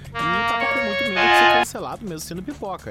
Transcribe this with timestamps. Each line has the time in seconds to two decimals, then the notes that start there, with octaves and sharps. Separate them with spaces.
0.14 A#3
0.60 C#5 C#6
1.16 F4 D#5 F#5 G#5 A5